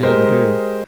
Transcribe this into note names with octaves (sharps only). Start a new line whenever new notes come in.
G#3 G4 A#4 C5 D#5